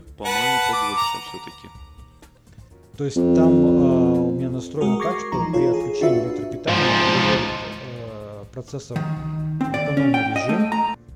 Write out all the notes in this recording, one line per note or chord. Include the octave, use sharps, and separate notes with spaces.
B4 F#5 A5
D6
A#5
F2
G#3 F#4 G#4 A#4
C#6 D6 G#6 A#6 C7
E3 F3 D#4 A#5
F4 A4 C#5
G#4
D4 F4 F#4 B4 E5
G#2 F3
D#3
C4
D5
C#4
G5
D#5
A3
A#5